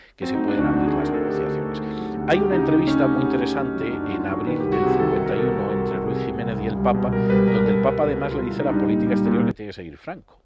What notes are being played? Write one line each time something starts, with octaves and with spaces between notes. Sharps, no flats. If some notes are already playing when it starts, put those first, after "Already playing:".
F#3 C4
A3 D#4
D4
D2 F#4
A3
G#4
A3
A#4
D2 A4
G#4
D3 G4
D2
D2
A3
F#3
D2
F#3 G4
C#3 D#4
C#3 D#4
A3 C#4
A3
C#3
C#3
F#3
F#3
F#2 D4
F#4
F#2 F4
F#3 F#4
D#3 B4
C2 G4
F#4
C3 G#4
D#3 A4
A4
D#3
A#4
C2 A4
D#3 A#4
C2 A#4
C2 A4
C3 G#4
C2
C2
C#2
G3
B2
G3 A#4
G3 B4
G3 A#4
G3 A4
G3
C#2
B2 A4
F4
G3
E4
C#2
D#4
D4
G3 D#4
A#2
G3
A#2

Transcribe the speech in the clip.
que se pueden abrir las negociaciones. Hay una entrevista muy interesante en abril del 51 entre Ruiz Jiménez y el Papa, donde el Papa además le dice la política exterior que tiene que seguir Franco.